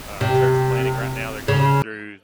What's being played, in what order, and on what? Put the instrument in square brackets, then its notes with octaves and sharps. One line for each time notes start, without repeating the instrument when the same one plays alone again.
[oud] C3
C#3